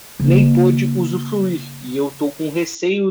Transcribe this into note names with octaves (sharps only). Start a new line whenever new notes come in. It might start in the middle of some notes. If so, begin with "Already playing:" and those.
C#3 A#3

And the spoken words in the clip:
Nem pôde usufruir. E eu tô com receio